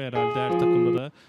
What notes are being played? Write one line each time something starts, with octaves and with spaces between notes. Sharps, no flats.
G#4
F3